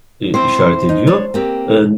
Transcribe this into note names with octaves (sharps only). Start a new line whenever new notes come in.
C4 E4 C5
D#4
D4 C#5
A#3 C4 G4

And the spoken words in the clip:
e, işaret ediyor. E,